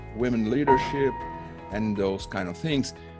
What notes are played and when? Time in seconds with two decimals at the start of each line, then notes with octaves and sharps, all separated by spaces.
0.67 A#5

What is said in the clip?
women leadership, and those kind of things,